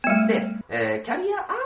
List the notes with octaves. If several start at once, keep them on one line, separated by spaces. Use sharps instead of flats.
G3 A3 B3